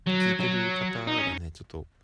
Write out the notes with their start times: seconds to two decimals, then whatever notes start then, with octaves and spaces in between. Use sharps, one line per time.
0.07 F#3
0.40 F#3
1.07 D#4
1.18 C#4